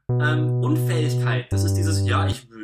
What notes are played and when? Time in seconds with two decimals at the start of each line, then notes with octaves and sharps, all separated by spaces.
0.09 B2
1.52 G2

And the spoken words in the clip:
ähm, Unfähigkeit. Das ist dieses, ja, ich,